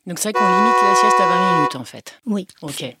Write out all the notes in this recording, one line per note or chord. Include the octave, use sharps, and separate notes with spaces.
F#4 B4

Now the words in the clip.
Donc c'est vrai qu'on limite la sieste à 20 minutes en fait. Oui, Ok.